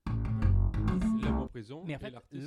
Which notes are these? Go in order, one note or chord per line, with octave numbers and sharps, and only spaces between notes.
A1
A2
F#1
G#1
F#3
A3
C2